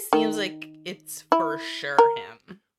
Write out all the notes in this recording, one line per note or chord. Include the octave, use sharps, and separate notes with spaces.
D#3
E4
A#4